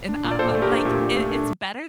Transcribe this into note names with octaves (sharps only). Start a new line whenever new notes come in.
D4
A#2
D5
A#2 A4 C5
A3
G4 A#4
D4
A#2 G4
A#2
A3
D4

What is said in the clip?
and I'm like, it, it's better